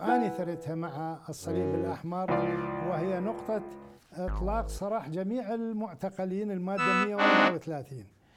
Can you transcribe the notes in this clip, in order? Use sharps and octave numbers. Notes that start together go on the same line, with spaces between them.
E4 B4 F#5 G#5
F#2
C#2 E3 F3 F4 D5
G#1
B3 E6
G#3 C4 D4 D#4 F#4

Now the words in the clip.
آنثرتها مع الصليب الأحمر وهي نقطة إطلاق سراح جميع المعتقلين المادة 134